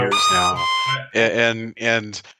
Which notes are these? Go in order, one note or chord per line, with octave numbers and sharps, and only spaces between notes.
D#6
C6